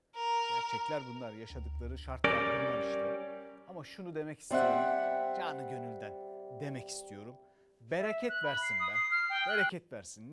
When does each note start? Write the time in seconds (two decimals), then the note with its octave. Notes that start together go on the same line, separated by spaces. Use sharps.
0.16 A#4
1.50 D2
2.24 G3 C#4 A#4 D5
4.51 G3 C4 E5 F#5
7.99 E5
8.29 F#6
8.44 B5
8.63 C7
8.80 D#6
8.94 C7
9.11 F6
9.29 G5
9.48 F#6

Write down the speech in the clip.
gerçekler bunlar, yaşadıkları şartlar bunlar işte. Ama şunu demek istiyorum, canı gönülden demek istiyorum. Bereket versin be, bereket versin.